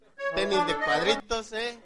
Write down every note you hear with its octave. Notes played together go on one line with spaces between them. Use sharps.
C#5
E3
D4
A4
D#5
B3
C#4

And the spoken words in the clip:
tenis de cuadritos, ¿eh?